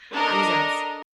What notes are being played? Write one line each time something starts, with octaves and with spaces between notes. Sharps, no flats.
D4 A4 A#4 D#5